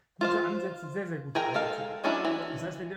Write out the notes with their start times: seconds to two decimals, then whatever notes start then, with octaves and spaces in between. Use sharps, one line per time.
0.21 F4 C5 F5
1.35 G#4 A#4 G5 A#5
1.54 G#3 A4 F5
2.04 D#3 F#3 C#4 D4 E4
2.25 E3